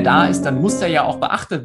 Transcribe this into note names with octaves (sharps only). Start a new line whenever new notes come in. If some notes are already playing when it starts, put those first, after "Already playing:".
Already playing: F#2 C#3 F#3
D4
C#4
C4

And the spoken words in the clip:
da ist, dann muss der ja auch beachtet